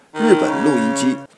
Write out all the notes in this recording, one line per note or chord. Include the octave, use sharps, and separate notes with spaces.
D#3
C#3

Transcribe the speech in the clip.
日本录音机